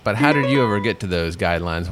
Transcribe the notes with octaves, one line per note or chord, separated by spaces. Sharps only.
D4
B4
C#5
B4